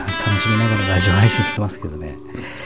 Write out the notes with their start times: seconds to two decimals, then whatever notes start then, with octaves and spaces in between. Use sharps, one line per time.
0.09 E4
0.22 E4
0.31 D4
0.55 C4
0.77 C4
1.00 C4
1.23 D4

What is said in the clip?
楽しみながらラジオ配信してますけどね、